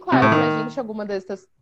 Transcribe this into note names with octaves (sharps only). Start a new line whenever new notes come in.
C3
A2
D#3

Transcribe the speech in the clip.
claro para a gente alguma dessas